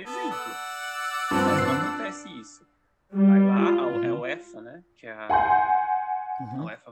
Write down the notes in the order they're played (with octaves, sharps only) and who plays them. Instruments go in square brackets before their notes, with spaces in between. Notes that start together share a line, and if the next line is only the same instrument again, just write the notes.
[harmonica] B3 A4
D5 F#5 E6
[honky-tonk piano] G2 F3 C4
D4 C7
[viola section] G3
F4
[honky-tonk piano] F#5 G#5 C6 G6